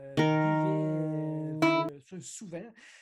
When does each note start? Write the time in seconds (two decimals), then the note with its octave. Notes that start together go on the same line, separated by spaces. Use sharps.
0.17 D#3 A#4
1.62 E4